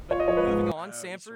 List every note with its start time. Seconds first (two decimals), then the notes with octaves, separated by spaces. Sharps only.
0.11 F4 C#5
0.20 D#5
0.28 F3 C#5
0.37 B4
0.46 G#2